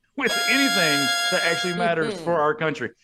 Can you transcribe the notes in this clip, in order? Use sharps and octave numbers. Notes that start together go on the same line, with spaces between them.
F5 G#6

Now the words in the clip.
with anything that actually matters for our country.